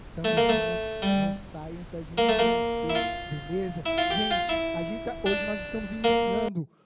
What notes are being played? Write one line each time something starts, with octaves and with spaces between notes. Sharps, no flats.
A3
A#3
A3
G3
A#3
A3
A#3
E4
F4
E4
F4
G4
F4
E4
D4
A#3